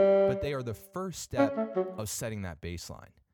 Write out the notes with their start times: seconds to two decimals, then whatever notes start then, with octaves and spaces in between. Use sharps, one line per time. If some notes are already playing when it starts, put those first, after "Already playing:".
Already playing: G3
1.38 C#4
1.57 A3
1.76 F#3